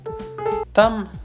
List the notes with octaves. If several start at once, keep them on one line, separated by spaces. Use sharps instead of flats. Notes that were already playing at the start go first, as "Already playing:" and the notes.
A4
G#4
A4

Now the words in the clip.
Там